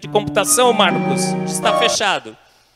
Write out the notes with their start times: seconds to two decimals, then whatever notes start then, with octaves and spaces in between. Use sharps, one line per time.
0.03 D3
0.46 D#6
0.64 G3 G5
0.90 D#3 F#3
1.63 F4 D5 D#5 G5 C#6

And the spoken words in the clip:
de computação, Marcos, está fechado.